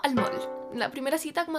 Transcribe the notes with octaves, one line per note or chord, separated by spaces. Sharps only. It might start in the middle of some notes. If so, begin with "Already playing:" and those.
C4 D4 F#4 A4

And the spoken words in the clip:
al mall. La primera cita como